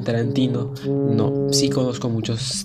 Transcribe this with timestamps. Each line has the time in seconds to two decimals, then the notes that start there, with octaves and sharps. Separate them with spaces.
0.22 C#3
0.85 C#3